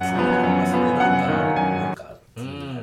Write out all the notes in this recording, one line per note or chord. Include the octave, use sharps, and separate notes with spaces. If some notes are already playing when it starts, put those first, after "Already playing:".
Already playing: F#2 F#5
F3 B3
F#2
F3 B3
F#2 F#5
D#3 A#3
F#2 G#5